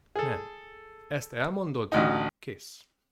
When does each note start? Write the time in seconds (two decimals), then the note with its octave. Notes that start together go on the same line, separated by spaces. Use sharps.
0.15 G#4 A4
1.92 A1 D2 D#4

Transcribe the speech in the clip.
Nem. Ezt elmondod, kész.